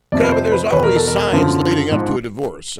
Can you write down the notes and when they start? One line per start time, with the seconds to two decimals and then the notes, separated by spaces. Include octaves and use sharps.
0.12 F2 C3 F3 D5
0.24 B4
0.32 C5
0.52 B4
0.72 E2 B2 B4
0.83 A#4
0.96 A4
1.07 A#4
1.32 F#2 D3 F3
1.91 G#2 F3